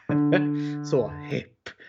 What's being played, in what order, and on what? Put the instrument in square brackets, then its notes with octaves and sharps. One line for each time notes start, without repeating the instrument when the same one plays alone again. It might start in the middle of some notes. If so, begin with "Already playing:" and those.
[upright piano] D3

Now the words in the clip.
så, hepp.